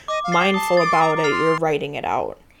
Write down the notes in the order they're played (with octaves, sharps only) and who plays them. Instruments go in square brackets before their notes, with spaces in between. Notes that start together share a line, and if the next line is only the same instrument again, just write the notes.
[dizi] D#5 [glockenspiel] D6
[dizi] F5
[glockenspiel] A6 C7 G7
[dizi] G5
[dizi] A5 [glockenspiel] D#6
[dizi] D#6 [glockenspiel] A6
[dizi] D6 [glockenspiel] D7
[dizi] C6
[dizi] A#5 [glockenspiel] D6
[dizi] A#5
[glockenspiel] F6 A6 C7 F7
[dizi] C6